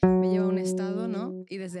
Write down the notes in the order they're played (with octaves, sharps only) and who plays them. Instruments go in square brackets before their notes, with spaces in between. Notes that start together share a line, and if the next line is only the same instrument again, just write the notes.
[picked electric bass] F#3